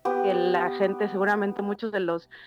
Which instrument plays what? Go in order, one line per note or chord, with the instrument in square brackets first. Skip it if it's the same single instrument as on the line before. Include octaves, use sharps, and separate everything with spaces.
[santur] B3 G4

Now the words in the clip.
que la gente, seguramente muchos de los